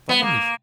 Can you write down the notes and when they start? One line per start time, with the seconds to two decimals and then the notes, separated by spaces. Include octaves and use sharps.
0.09 B3
0.23 A#3